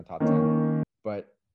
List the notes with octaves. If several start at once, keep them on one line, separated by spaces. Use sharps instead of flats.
D#3 A#3 C#4